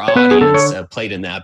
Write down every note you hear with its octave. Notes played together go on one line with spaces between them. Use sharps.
C#5
B3 B4
G#4
D3 A4
C#5